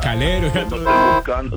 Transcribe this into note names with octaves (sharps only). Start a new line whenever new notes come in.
F3
D#3 E4 C5